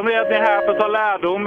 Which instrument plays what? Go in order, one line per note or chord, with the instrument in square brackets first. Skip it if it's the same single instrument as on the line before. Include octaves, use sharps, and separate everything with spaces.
[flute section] F4 C#5 D#5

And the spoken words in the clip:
om det att ni är här för att ta lärdom.